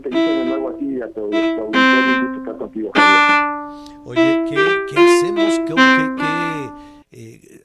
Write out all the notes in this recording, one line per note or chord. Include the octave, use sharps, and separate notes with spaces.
E4
E4
C4
D4
E4
G4
F4
E4
C4
D4